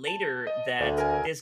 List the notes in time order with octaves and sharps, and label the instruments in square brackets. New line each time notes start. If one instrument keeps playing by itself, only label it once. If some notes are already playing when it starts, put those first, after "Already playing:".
[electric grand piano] A5
D#5
[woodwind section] D2
[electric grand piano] A#4 G#5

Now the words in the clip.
later that this